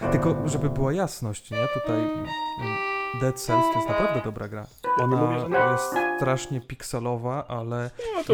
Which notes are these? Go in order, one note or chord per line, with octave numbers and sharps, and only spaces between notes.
G1 A2 F#4 C5 D5
D5
D#4
A#5
G4
E4
G#3
B4
G4 C5 F#5 B5
D4 F4 G#5